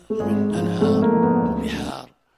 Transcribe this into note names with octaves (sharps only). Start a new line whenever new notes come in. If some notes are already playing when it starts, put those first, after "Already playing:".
A3
G#1 G#3
G#2 F3
G#1 A3
A#3
G#2 F3
B3
D2
D3